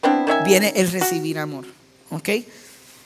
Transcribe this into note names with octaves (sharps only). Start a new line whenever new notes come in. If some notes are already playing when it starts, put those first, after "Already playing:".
B3 C4 D4 E4
D#3 C#4 E5 G#5
F#4